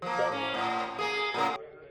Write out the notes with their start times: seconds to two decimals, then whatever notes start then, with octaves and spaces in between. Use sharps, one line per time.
0.02 F3 A#3
0.32 A#3 C#4
0.54 A2
0.99 A#3 G#4
1.34 A2 C#3 A#4